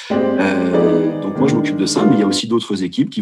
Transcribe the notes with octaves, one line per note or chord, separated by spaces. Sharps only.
G#3 C4 G4 D5
B3 D#4 G#4 D5
D#3 G#3 D4
B3 D4 F4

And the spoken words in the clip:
Euh, donc moi, je m'occupe de ça, mais il y a aussi d'autres équipes qui